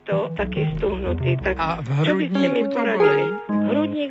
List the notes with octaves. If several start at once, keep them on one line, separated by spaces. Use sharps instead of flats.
E3
B1
D#3
E1
C2
E2
C3
C2
A1
C#4
G#4 A#4 F6
G#2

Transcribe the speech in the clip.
to taký stuhnutý. Tak A v hrudníku to poradili? boli? Hrudník